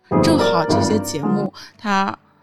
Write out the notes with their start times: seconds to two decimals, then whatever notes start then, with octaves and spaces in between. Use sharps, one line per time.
0.11 G1 F2 D#3 G3 G#4 C5
0.39 A#4 D5
0.67 G#1 G2 F3
1.23 D3 F3 G#3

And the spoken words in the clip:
正好这些节目它